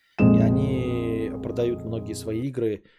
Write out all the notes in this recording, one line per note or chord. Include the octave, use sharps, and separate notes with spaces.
A#1 F2 G#3 E7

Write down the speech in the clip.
и они продают многие свои игры